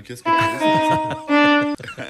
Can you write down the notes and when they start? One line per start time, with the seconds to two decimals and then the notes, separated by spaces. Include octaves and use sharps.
0.26 E4
0.61 D#4
1.29 D4